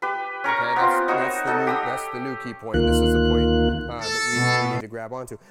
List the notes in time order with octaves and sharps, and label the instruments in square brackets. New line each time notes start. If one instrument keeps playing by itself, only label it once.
[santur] G4 B4
C#4 A#4 A#5 C#6
B3 C4 F4
D#4 F#4 A#4 C#5
D#4 A4
G4 D#6 E6
[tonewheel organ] D2 D#3 A#3 F4 F#6
[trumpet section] A4
[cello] B2